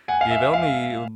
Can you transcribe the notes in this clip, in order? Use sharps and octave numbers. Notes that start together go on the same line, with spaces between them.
F#5 G#5
F5
E5
F5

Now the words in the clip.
je veľmi e,